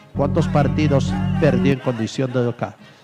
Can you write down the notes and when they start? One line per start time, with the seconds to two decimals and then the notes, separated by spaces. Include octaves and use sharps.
0.15 G1 G2 D3 F#3
0.60 G1 G2 D3 F#3
1.07 G1 G2 D3 F#3
1.53 D3 F#3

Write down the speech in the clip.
¿cuántos partidos perdió en condición de local?